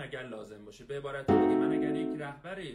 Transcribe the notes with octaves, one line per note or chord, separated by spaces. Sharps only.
A3 C4 D#4 F#4 A4 F5